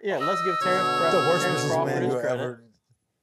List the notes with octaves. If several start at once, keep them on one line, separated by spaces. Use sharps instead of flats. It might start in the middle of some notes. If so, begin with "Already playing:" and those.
D#5 E6
B2 D3 C#5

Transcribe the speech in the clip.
yeah, let's give Terence, Crawford The worst Terence Crawford businessman his you credit. ever.